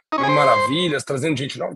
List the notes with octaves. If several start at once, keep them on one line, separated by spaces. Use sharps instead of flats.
D#4
C#4
G#4
C5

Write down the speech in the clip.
mil maravilhas, trazendo gente nova.